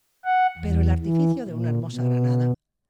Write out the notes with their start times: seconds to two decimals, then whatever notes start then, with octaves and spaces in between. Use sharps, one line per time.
0.25 F#5
0.58 E2
1.01 E3
1.48 A#2
1.91 B2